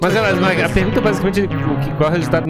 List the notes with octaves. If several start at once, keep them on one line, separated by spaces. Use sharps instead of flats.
C#3 B4
G#2
C#4
F#3
D#3 G#3
B2
G#2
B2
D#3 B4
F#3
C#4
D#3
G#3
G#2
D#3 C#4
C#3
B2 G#3
C#3
D#3
F#2
B2 C#4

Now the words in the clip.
Mas, vai mas, mas a pergunta é basicamente o que, qual é o resultado de